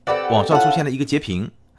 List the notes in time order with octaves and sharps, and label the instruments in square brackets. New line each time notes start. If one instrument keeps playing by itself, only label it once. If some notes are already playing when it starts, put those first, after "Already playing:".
[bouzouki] C4 G4 A4 [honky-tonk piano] B4 D5 F#5
[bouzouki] C#4 F#5 [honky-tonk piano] E4 F4 A4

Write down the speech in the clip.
网上出现了一个截屏，